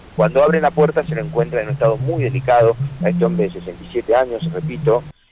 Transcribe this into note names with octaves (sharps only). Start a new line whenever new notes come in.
E3
F3
E3
D#3
D#3
C#3
C#3
C3
B2
C3
B2
C#3
F3
E3
D#3
D3